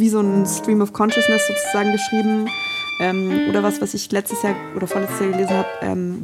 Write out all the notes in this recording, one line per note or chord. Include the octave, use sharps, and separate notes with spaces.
A2 C#3 E3 G#3 D#4
D5
G5
D6
D4
A#4
D#3 C4 A4
G4 C#5 D#5
C3 F3 A3
F5
A#4 C5 C#5 E5 G5 A5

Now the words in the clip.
wie so ein Stream of Consciousness sozusagen geschrieben. Ähm, oder was, was ich letztes Jahr oder vorletztes Jahr gelesen habe, ähm,